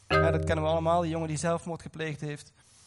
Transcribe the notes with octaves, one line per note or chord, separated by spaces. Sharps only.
F2 D#3 G4 D#5 D#6 G6